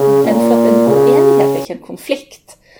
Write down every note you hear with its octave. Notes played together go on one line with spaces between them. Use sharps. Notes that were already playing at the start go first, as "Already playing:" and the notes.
Already playing: C#3
A#2
C#3